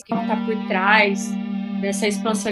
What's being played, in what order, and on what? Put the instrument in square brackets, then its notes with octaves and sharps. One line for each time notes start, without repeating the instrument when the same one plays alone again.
[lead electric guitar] G3 [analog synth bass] A#3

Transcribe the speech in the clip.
o que está por trás dessa expansão